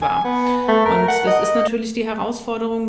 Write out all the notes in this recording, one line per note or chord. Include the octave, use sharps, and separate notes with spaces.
G#5
B3
A3
A#4
F#5
D#5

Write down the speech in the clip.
war. Und das ist natürlich die Herausforderung.